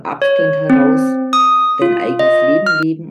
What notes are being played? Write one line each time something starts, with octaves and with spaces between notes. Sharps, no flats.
C#5
C4
D#6
F4
D#5
F6